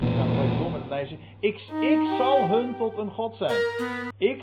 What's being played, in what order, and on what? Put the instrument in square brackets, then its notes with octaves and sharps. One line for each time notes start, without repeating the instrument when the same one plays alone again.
[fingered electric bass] E1 A#2 E3 B3
[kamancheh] D#4
G4
[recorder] A#4
B3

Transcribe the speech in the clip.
ik ga nog even door met het lijstje. Ik, ik zal hun tot een God zijn. Ik